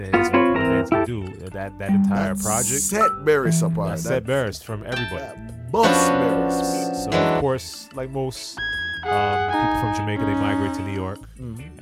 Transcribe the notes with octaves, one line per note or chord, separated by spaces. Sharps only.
B3 F4
C4 F4 C#5 B5
E3 C4 A#4 A#5
E4 G4 A4
G3
E6
E3
G5 A5
F3 B3 C#4 D4 F#4 B4
E3 F#3 G#3 D4
G#6
G#4 F#5
D#4 G#5
C#4 D#4